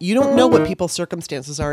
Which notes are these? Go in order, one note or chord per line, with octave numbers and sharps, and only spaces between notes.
C#4
E4
D#3